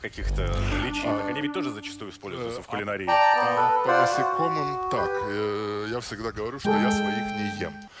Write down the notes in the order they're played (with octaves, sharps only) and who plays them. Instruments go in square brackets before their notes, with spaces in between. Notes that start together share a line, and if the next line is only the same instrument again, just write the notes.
[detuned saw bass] G1
D4
[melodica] D5 G5 A5 A#5
B3
A4 B4
F4 C5 D5 F#5
F#4
G4 B4
[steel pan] G#3 G#4 A4 [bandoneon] G5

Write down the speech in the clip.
каких-то личинок, а, они ведь тоже зачастую используются э, в кулинарии. А, а по насекомым так. Э, я всегда говорю, что я своих не ем.